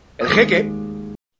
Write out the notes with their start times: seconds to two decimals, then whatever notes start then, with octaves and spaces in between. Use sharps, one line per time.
0.21 D#6
0.27 D#2 D#3 G#3 D6